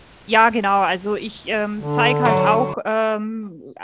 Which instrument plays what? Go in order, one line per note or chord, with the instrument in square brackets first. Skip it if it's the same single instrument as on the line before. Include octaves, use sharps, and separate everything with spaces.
[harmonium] D3
[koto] F#3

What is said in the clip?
Ja, genau. Also ich ähm, zeige halt auch ähm,